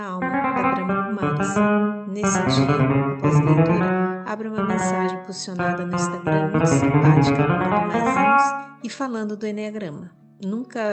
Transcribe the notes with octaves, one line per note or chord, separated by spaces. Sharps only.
C4
C#4
C4
B3
C4
G3
D3
G3
G#3
G3
F#3
C3
C#3
D3
C3
C#3
D3
D3
D#3
E3
F3
F#3
G3
F#3
F#3
F3
F3
D#3
D#3
E3
C#3
C#3
D3
D#3
C#3
C#3
D3
F3
F#3
G#3
A#3
C4
C#4